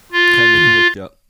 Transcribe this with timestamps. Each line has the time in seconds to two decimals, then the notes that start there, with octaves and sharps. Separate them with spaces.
0.12 F4